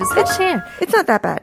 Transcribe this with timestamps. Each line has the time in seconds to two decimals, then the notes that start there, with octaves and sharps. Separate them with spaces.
0.01 C#6
0.11 F6
0.20 F5
0.30 G#6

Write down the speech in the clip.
사실 It's not that bad.